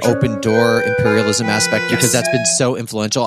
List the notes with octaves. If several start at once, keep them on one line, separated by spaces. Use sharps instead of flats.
C#4 A4 C5 D5
B4 G5
F4 A4 G#5 B5
F3 A#4 B4 G5
E5 G#5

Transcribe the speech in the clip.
sure. open door imperialism aspect because that's been so influential.